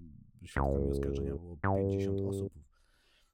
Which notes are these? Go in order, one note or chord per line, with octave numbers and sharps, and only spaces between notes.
C#2
G2